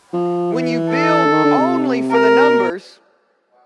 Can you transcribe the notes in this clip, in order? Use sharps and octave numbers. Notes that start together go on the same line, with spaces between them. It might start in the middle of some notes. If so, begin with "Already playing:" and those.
F3
E3
A4
D3
D#3
D3
C3
A#4
B2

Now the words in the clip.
When you build only for the numbers,